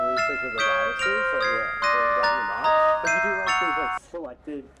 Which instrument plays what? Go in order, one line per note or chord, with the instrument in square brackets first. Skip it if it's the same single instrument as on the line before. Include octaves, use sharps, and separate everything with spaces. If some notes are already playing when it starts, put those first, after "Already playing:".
Already playing: [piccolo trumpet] E5
[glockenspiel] F6 A6 C7 E7
[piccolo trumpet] C#5 [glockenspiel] D#6 G6 B6 D7 G7
[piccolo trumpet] C5 [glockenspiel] F6 A#6 D7 F7
[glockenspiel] D#6 G#6 C7
[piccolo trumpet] D5 [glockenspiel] C6 D#6 F#6 A#6 D#7
[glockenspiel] A#5 D6 F#6 A6
[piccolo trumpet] D#5 [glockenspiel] A#5 D#6 G#6
[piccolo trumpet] E5 [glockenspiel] G6 C7 D#7
[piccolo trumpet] F#5 [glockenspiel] C#6 E6 A6 C#7 F7